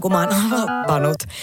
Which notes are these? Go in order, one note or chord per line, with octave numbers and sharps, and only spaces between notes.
D5 A5 E6
A3 F6
B3 G#5 F6 F#6
D3 E5
F#4 D5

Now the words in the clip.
kun mä oon aloittanut,